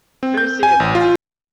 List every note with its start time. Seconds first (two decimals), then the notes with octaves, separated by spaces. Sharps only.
0.23 C4
0.37 G6
0.63 G#5
0.80 A1
0.95 F4